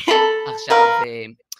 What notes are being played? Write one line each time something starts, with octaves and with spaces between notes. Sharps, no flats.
A4 B5
A#4 B4 F5